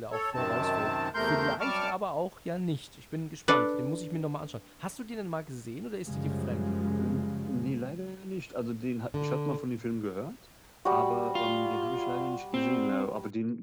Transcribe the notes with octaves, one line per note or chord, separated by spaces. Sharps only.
A4 C#5
F#2 C3 D#3 C4 A5
E2 C3 A3 A#4 C6 G6
F#2 G3 A5 C#6 D6 F6
D4 A4 B4
F#2 C#3 F3 G3 G#3
D3
G3 F#4
F4
C4